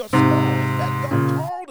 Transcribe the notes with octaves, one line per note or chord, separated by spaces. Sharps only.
G#2 C3
A#2 C#3